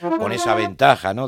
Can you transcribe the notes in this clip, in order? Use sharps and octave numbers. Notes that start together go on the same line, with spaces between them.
F3
E4
A3
G3
F4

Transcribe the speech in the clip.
con esa ventaja, ¿no?